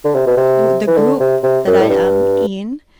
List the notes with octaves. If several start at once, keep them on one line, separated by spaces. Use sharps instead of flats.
D3
C3
B2
C3
E3
D3
C3
C3
F#2
A2
G2